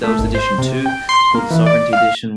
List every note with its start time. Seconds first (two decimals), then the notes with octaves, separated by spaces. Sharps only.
0.03 A3
0.19 G#1
0.35 C5
0.58 C3
0.86 G5
1.09 C6
1.34 A#3
1.50 E3
1.66 D5
1.93 F5